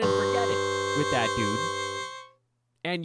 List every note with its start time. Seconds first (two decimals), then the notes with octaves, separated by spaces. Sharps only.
0.02 G2 C5 C#6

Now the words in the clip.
and forget it with that dude. And